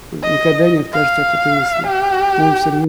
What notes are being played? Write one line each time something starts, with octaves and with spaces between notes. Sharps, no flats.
D#5
F5
G4